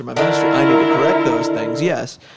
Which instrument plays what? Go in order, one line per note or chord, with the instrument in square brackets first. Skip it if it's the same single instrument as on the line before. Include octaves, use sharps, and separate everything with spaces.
[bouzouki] D3 D#3 [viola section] E4 F4 A#4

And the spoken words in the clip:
or my ministry i need to correct those things yes.